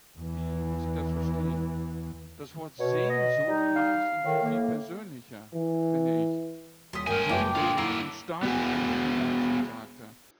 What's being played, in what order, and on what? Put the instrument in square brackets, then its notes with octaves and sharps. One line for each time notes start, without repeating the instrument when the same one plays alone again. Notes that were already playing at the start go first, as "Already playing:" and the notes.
[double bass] E2 E3
[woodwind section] B2 [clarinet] C#5
[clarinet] D#5
[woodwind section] G3 D#4
[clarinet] F5
[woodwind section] A2 D#3
A2 A#3
[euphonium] E3
[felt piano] D#1 B6 [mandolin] C6 D#6
[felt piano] G#1 F6 [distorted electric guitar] A3 G#5 [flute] A#4 [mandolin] G5
[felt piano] F#1 B4 [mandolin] G5 [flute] D6
[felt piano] A#2 D3 [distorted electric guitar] F4 G#4
[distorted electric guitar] F#3 A#3 [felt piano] E4 C7 [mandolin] A4
[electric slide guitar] B3 F#4 G#4